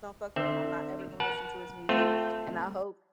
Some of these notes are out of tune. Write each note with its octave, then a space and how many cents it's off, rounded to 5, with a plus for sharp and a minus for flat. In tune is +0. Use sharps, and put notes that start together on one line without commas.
D3 +35 C4 +0 E5 +0
A#4 +45 F#5 +0 A5 -25
A3 +0 C4 -20 F4 +5